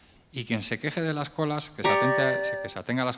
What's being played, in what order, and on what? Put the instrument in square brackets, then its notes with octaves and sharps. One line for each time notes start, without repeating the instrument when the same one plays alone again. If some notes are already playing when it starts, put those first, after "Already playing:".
[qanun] G4 A#5 C#6 [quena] D5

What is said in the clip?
Y quien se queje de las colas, que se, atente, que se atenga a las